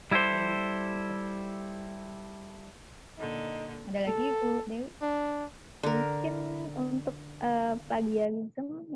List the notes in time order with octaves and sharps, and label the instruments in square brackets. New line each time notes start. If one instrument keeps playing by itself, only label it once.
[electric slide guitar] G3 E4 G4 A4 C5
[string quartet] A#2 D3 [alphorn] D#4
[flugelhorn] A4
D4
[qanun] D3 A#4